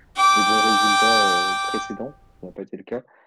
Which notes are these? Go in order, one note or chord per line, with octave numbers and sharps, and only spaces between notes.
G5 D6